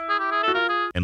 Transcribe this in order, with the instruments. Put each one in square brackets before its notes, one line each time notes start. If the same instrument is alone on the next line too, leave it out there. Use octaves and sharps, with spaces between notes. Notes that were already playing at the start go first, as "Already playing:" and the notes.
Already playing: [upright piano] E4
[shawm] G#4
G4
G#4
[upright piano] F#4 [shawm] A4
[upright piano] F4 [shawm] A#4
[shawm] G#4